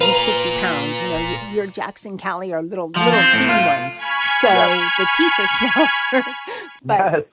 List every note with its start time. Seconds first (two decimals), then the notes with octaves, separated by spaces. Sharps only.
0.01 A#2 B4 F5 A#5
2.96 F3
3.14 C4
3.34 A2
3.49 F4
3.97 G#5 B5 C#6 F6 G#6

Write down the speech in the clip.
He's fifty pounds. You know, you, your Jax and Cali are little little teeny ones, so the teeth are smaller. but Yes.